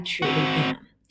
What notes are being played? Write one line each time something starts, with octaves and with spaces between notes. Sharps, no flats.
C4 F#4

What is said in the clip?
truly am.